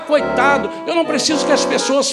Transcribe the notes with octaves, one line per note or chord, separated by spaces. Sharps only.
D2 F#3 C4 A#4 E5
E4
D3 B3 D#5 A5
F#3 B3 C#4 D4 E4 C5
G#4 A#4 B4 G#5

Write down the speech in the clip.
coitado, eu não preciso que as pessoas